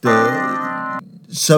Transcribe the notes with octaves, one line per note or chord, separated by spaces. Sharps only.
C4 D4 D#5